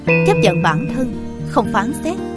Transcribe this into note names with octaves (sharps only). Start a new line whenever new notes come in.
E3 B4 D#7 E7